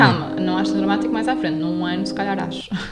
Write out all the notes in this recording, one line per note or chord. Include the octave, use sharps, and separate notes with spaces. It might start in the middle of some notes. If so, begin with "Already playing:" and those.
E2 B2 G#3 C4 D#4
G#2 E3 G3 C4